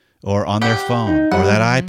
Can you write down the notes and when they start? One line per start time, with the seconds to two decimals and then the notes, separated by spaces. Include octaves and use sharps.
0.62 G4 F#5
1.07 D#4
1.32 G3 F#5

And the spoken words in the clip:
or on their phone or that mm-hmm.